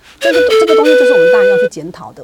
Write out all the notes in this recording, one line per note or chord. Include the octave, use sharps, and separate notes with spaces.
C#5
B4
A4
A4
B4